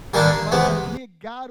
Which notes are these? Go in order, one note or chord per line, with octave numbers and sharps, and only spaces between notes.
G2 D#3 G3 A#3 D4 G#4
C3 E3 G#3 B3